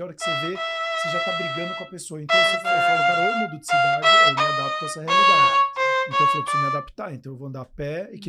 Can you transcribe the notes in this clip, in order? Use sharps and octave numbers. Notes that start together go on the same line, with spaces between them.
E5
E5
E5
F5
F5
E5
D#5
C#5
C5
C#5
D5